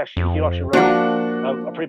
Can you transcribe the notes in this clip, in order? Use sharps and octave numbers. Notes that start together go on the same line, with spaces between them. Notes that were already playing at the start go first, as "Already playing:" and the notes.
F2
F3 A#3 D4 F#4 F#5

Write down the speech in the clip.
actually he actually wrote a, a pretty